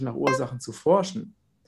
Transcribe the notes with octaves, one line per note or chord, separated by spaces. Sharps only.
C5